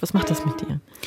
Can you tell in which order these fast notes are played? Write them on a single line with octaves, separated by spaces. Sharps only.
E4 G#4 D#4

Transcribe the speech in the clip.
Was macht das mit dir?